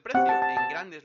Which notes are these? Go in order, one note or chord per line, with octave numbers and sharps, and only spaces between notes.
C4 G4 F#5
A5
A5
A5